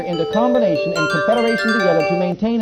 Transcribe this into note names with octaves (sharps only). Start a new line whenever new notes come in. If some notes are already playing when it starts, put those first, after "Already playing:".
Already playing: G5
A4
D5
D5
G4
G4 C6 F6
D6 G6
D5
G7
F5 C7 F7
G6 C7
G4 F6 A6
D6 G6
D5 G5
G4 G5